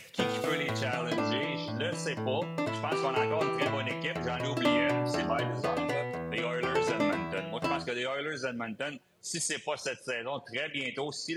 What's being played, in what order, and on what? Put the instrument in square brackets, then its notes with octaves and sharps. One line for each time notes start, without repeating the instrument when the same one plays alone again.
[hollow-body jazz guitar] A2 B3
E3
A2
E3
E4
A2 D4
E3
A2
E3
A2
E3
D4
A2 E4
E3 G4
A2 A4
E3 G4
D4
A2 E4
E3
E2
B2
E4
E2 D4
B2
E2
B2
E2 B3
D4
B2 B3
E2
E3
E2 G4
A4
E3 E4
D4
E2 E4
E3
E2 E4